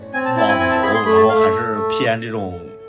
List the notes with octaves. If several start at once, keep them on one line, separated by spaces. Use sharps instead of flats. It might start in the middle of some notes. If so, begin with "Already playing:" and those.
C4 G#5
A5
E4 A5
G#5
C4 G#5
A5
G#4 B5
C6
A3 B5
A5
A3 F5
E5
A4
A3